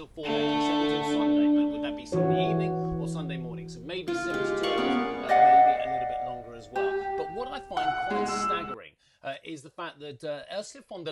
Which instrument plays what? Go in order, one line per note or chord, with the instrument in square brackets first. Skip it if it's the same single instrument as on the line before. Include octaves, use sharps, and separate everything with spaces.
[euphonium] D3 [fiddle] A3
[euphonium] D4
[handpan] E3 F#4 C#5
[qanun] F4
G#3 G4
A#4 D5 F5 C#6
B3 C#4
[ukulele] D5 D#5 F5 F#5
G4
[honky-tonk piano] F#5
G#3
E6